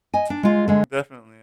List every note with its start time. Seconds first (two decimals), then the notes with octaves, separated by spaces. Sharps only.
0.14 D#5 G#5
0.30 D4
0.43 G#3 F4
0.68 D3 G#3